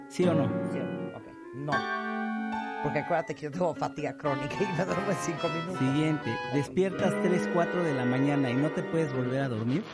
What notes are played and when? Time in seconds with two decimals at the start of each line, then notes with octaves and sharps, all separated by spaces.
0.22 A2 D3 F3 F#3 A#3 C#4
1.72 A3 G4 F#5 G5 C#6 G6 A6
2.52 G#5 A5
4.25 D4
4.55 A3 A#3 F#4 G5 A5
4.87 F3 G#3 C4 E4 C5 D#5
5.37 G3 A#3 B4 E5
5.74 G3 A#3 A4 B4 F#5
6.23 B4 G#5
6.99 G#3 G#4 B4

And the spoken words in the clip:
¿Sí o no? ¿Sí o no? Ok, no. Porque acuérdate que yo tengo fatiga crónica y me duermo en 5 minutos. Siguiente, despiertas 3, 4 de la mañana y no te puedes volver a dormir.